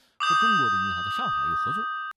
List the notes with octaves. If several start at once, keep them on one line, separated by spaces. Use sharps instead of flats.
D6 D#6 G6